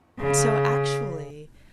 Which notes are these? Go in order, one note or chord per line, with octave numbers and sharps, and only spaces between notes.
C#3